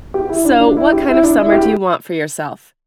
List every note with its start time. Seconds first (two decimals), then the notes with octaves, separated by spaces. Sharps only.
0.14 G4
0.30 E4
0.45 D4
0.60 D4
0.77 E4
0.92 G4
1.08 E4
1.23 D4
1.39 E4
1.52 G4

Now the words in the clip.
So, what kind of summer do you want for yourself?